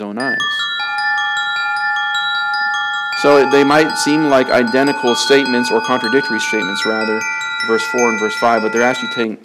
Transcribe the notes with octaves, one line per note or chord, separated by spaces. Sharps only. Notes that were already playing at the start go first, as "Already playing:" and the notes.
A6
D6
F6
G#5
A6
D6
F6
G#5
A6
D6
F6
G#5
A6
D6
F6
G#5
A5
D6
F#6
A5
A5
D6
F#6
A5
A5
D6
F#6
A5
A5
D6
F#6
A5
D7
F6
B6
A5
D7
F6
B6
A5
D7
F6
B6
A5
D7
F6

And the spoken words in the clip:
own eyes. So they might seem like identical statements or contradictory statements, rather, verse 4 and verse 5, but they're actually t-